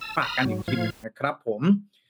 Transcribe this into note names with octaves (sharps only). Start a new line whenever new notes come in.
A5 E6
A#5 B5 D#6 F6
G#2 F#3
A2 F3 F5 G#6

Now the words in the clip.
ฝากกันอีกทีหนึ่งนะครับ ผม